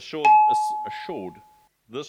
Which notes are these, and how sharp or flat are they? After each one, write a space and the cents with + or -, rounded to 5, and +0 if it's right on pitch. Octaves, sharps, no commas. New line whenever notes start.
G#5 +45